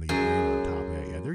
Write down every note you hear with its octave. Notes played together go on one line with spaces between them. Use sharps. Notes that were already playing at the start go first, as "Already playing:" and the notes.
F#2 G#4